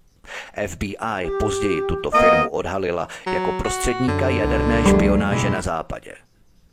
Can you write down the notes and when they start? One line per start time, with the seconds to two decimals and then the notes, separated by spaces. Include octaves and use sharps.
1.24 G4
2.13 A#3 B3 D#5
3.27 F#3
3.65 F#4
4.08 F#2 D3
4.44 C2 B2
4.86 F2 G3 A3 G#4
5.31 B2 D3 G#3 E4 G4